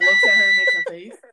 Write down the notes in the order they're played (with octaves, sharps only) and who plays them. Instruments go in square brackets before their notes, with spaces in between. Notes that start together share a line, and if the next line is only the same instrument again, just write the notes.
[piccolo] B6